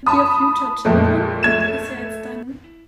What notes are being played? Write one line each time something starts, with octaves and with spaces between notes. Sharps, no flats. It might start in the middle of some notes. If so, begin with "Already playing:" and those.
A5 B5 D#6
F2 A#2 G#3 A3
A3 G#6 E7